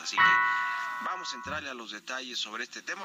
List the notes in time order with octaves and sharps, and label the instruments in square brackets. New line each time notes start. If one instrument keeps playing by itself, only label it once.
[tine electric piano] B5 C#6 E6 F#6 A#6 B6